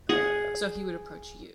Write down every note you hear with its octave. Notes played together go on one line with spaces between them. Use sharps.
G#4 F#5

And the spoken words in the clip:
So he would approach you.